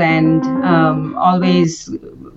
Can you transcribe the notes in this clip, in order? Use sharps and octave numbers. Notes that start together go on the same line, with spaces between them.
C4
C4
C4
C#4
C4
C4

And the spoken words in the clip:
and um, always